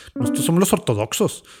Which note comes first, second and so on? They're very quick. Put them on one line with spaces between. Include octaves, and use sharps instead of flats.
C#4 B3 D4